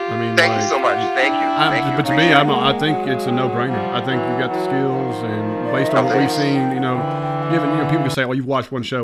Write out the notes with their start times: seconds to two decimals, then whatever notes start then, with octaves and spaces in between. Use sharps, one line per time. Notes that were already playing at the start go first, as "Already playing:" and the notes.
Already playing: F4 G4
0.41 F4 G4 G5
0.83 F#5
1.23 D4 E4 G5
1.65 F#5
1.71 G5
1.78 F#5
2.05 C#4 D#4 F5
2.45 G#3 A#3 F#5
2.78 G5
2.87 F#3 G#3 F#5
3.07 F5
3.28 G5
3.49 F#5
3.68 F3 G3 F#5
4.04 G5
4.09 E3 F#3 F#5
4.50 E3 F#3
4.91 D#3 F3
5.65 D5
5.78 D#5
5.89 E5
6.02 F5
6.13 F#5
6.34 F5
6.55 G5
6.75 F#5
6.95 D3 E3 G5
7.22 G5
7.43 E5
7.50 F5
7.77 F#5
7.92 F5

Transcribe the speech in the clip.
I mean, Thank like, you so much. Thank you. I, Thank you. but to me, I'm. I think it's a no-brainer. I think you've got the skills, and based on Oh, what we've seen, you know, given you know, people can say, "Well, you've watched one show.